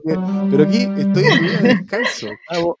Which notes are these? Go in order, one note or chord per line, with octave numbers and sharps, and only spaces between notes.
F#3
G3
D3
E3
G3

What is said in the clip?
que... pero aquí estoy en mi vida de descanso.